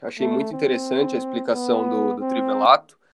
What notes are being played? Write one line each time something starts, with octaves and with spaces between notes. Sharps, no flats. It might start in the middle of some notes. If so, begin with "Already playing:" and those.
A3
C4
B3
C4